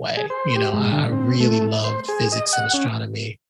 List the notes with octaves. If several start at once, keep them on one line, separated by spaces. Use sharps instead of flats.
G#4
C5
G4
G#2
D3
C4
A3
C5
G#4
D#5
F#5
C#4